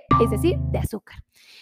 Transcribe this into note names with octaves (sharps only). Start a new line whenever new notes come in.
D#2 C3 C4 D6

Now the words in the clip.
Es decir, de azúcar.